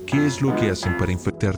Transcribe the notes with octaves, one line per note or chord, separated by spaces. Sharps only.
F2
F3 G#3 B3
F2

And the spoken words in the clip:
qué es lo que hacen para infectar